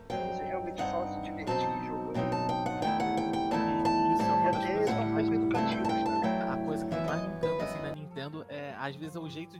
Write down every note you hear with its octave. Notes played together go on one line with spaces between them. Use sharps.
G2 F#3 C4 D#4 G5
G2 F#3 C4 D#4 F#5
B2 F#3 C4 D#4 A5
B2 F#3 C4 D#4 G5
A5
G5
F#5
E2 D#3 A3 E4 G5
F#5
G5
G5
E2 D#3 A3 E4 A5
A5
A2 G3 C4 E4 A5
G5
A2 G3 C4 E4 F#5
G2 F#3 A3 C4 E4 A5
G5
A5
G5
A5
G2 F#3 A3 E4 G5
F#2 E3 B3 E4 E5
D#5
B4
F#2 E3 B3 E4 D#5